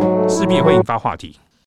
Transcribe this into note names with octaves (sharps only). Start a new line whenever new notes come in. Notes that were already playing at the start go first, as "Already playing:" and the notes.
Already playing: G#2 F#3
A3
A2 F#3 E4
E4
F#4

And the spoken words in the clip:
势必也会引发话题。